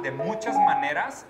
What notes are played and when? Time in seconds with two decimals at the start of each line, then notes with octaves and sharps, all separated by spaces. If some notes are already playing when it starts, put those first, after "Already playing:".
Already playing: F4
0.19 A4 E5
0.48 C#4
0.55 G#5
0.62 G5